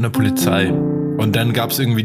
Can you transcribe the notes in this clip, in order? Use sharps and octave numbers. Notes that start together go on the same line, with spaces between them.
C4
F3
D3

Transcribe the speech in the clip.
der Polizei. Und dann gab es irgendwie